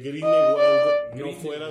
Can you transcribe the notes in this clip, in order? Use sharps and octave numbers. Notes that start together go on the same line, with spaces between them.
D#5
D5